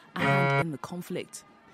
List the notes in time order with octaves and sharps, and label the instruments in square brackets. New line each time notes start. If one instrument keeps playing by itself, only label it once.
[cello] C#3